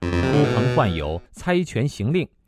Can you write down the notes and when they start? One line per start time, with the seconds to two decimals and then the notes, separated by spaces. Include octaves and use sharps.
0.02 F2
0.12 F2
0.23 C3
0.33 A2
0.44 B2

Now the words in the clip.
呼朋唤友、猜拳行令、